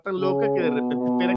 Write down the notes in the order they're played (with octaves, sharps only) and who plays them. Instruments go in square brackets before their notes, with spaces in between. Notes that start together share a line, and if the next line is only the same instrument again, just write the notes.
[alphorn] C#3
B2
B2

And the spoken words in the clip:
tan loca que de repente espera